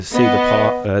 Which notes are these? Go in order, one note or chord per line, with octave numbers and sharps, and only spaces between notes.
B3 D#5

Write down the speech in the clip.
see the park, uh,